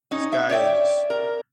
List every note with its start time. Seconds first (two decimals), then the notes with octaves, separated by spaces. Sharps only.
0.11 C#4 D#4
0.32 E5
0.49 C#5 D5 E5 G5
1.10 A#4